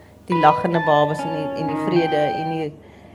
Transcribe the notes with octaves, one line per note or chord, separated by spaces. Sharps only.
B4
A5
C#4
D#3
G5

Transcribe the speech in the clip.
die lagende babas en die en die vrede en die